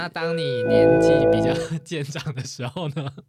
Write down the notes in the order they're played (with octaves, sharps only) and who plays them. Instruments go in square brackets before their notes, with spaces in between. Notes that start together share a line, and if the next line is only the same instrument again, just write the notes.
[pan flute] B4
[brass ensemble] A1 E3